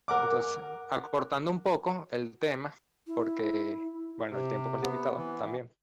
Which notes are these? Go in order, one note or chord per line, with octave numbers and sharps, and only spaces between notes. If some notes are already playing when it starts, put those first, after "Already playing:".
A#4 F#5 D6
E4
C3
B3
E3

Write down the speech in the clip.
entonces, acortando un poco el tema, porque bueno, el tiempo es limitado también.